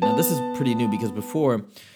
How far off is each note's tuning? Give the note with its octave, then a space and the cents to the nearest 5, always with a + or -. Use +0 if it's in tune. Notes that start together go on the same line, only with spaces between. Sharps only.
B3 +0 A5 +5